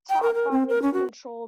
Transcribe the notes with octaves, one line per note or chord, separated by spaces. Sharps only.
G5
A#4
A#4
C4
A#4
C#4
F#4